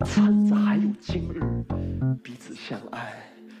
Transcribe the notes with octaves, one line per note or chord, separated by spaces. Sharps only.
F1
G#3
E1
A#1
F1
C3